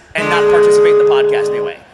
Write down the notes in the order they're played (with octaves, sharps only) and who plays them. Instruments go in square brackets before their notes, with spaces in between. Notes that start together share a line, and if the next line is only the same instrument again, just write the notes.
[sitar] D3 G#3